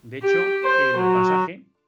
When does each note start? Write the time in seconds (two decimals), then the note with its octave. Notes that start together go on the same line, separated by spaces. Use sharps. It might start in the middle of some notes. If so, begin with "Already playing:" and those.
0.23 G4
0.64 C5
0.97 F#3